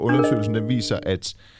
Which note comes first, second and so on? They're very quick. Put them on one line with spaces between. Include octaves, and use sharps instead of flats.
D4 G#4 A#4 D#5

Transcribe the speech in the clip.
Undersøgelsen den viser, at